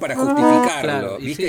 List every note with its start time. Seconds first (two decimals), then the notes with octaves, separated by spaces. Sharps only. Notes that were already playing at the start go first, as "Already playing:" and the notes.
0.15 C4
0.23 C#4
0.32 D4
0.40 B3 D#4